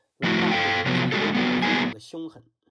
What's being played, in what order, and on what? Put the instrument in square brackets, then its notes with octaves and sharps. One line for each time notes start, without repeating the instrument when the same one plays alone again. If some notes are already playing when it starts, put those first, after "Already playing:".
[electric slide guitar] F3 A3 E4 F#4
A4 F5 G5
C3 F3 F#3 B3
G3 G#3 F#4 A4
F#3 G3 B3
F#3 A#3 B3 D#4 G#4 G#5